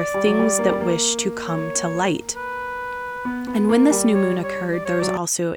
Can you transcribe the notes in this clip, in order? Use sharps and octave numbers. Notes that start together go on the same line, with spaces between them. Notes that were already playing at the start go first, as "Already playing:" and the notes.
Already playing: D5
G3
F#3
G3
A#3
G3
A#3
C#5
B4
B3
B3
A#3
G3
C#5
C#5
D5
C#5
F#3 D5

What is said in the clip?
are things that wish to come to light. And when this new moon occurred, there was also